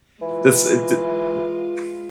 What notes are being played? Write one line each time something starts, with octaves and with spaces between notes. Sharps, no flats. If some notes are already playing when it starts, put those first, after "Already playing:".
E3 G#3 F4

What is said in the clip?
Das, äh, d-